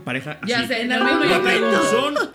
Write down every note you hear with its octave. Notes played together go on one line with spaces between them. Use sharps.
G4 B4
C#5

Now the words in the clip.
pareja así? Ya sé, en En el mismo algún momento. pregunto. Son